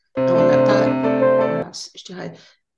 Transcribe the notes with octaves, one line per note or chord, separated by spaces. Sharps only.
C3 C5
A3 D4
C3
A3 D4
C3
A3 C4 A4 D5
C3 C5
A3 C4 A4 D5